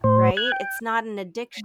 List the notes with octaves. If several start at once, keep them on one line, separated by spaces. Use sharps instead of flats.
A2 C5
F#6 G#6
G5